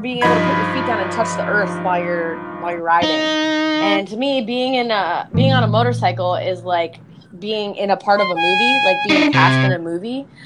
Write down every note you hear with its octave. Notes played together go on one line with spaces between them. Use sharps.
G2 F3 D#4 D#5 B5 G#6
D#4
A#2 E3 A3 A#3
C6
G#5
D4 D#4
C3 G#6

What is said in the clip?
being able to put your feet down and touch the earth while you're while you're riding. And to me, being in a being on a motorcycle is like being in a part of a movie, like being cast in a movie,